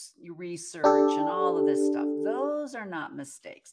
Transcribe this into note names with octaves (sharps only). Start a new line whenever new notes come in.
D4 G4 A4